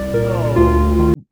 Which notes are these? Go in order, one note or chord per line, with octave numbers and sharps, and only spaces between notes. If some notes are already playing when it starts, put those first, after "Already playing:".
Already playing: C2 D5
A#2 A#4
D2 F4
D#3